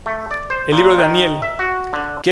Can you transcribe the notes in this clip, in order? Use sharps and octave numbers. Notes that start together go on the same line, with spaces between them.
A3
D5
C5
A#2
D#3
E5
F#4
D3